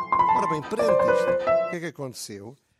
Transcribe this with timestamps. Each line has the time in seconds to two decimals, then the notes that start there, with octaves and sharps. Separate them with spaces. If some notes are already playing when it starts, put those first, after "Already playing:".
Already playing: C6
0.12 C6
0.19 B5
0.29 A5
0.35 B5
0.79 D5
0.88 C5
0.99 C5
1.08 B4
1.28 C5
1.47 E5